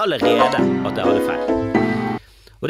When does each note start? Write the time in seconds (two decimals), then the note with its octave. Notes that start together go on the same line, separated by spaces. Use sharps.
0.21 A#3 D4 G#4 B4 D#5 F5
0.38 B4 C5 E5 F#5 A#5 C6
0.58 G#2 C3 F3 G3
1.03 B3 C#4 D#4 F4 G#4 B4
1.48 C4 E4 A4
1.74 G#2 B2 F3 A3 G4 B6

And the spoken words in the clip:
allerede at jeg hadde feil. Og